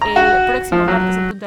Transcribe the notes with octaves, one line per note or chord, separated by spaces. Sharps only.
A#5
F#4
F3
F#3